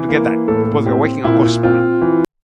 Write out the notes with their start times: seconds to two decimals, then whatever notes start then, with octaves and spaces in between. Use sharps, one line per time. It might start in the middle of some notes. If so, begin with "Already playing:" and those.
Already playing: E3
0.09 A#3
0.48 A2 A4
0.86 C4 G4
1.24 A#2 E4
1.63 C4 F4
2.01 E3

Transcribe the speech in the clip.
to get that because we're working a gospel now.